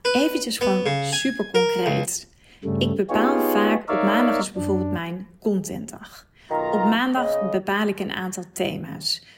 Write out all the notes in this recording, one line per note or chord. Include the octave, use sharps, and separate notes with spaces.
B4
B3
C#3
G#5
A#4
C#2
G2 C#3 G3 A3
B3 D#4 F4 G4 G#4 C#5
D#4 A#4 C#5 D5 E5 F5
F#2 D4
B1 D#3 F4 A#5
C#3 D#5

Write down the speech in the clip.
Eventjes gewoon super concreet. Ik bepaal vaak op maandag is bijvoorbeeld mijn contentdag. Op maandag bepaal ik een aantal thema's.